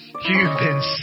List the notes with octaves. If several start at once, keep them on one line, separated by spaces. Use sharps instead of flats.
D5
E4
C#4
D#5
C#4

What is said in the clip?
You've been